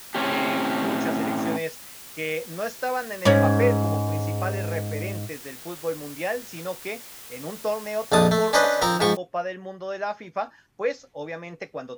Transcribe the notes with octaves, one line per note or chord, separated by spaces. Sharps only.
A2 C4 C#4 G4
G#2 C#4
A#1 F2 A5 D#6
A3
C#4 D4 B4 C5 D#5
F3 C4 A#4
G#2 F3 C#6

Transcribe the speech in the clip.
eh, muchas selecciones que no estaban en el papel como principales referentes del fútbol mundial, sino que en un torneo tan corto como una Copa del Mundo de la FIFA, pues obviamente cuando